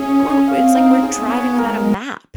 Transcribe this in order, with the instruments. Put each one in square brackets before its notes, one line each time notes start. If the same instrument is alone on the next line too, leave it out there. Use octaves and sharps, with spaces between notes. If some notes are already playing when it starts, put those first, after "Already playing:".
Already playing: [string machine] C#4 [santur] G#4 E5
[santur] C#5
[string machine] C4 [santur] F5
[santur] D#4
[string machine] B3 [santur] G#4
[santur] C#5
[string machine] G#3 [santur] A#4